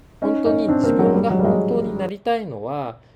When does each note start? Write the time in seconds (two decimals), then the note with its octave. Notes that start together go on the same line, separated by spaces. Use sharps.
0.22 C#4 D#4
0.45 C#4 D#4
0.68 C4 D4
0.84 A#3 C4
0.98 F#3 G#3
1.14 G3
1.30 F#3 G#3
1.39 G3
1.45 F#3 G#3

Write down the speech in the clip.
本当に自分が本当になりたいのは、